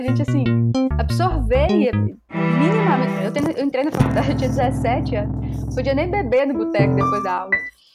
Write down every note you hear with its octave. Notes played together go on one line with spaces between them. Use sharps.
A#2
B2
A#2
C4
D2
A#2
G#1
C#2
G#3
G#2
E3 G3
C2 A2 D3 C4
E4
F1
D6
B6